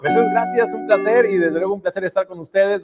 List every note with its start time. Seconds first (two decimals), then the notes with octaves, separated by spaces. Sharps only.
0.07 F#3 B3 D4 F#4 F#5
0.91 G4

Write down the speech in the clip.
Jesús, gracias, un placer y desde luego un placer estar con ustedes.